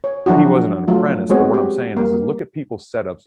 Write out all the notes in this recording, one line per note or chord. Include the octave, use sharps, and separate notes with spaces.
C#5
F3 F#3 D4 E4 F#4
F#3 A3 F4
G#3 B3 C4 F#4 C#5
G4
G3 A#3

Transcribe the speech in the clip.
he wasn't an apprentice, but what I'm saying is, is look at people's setups.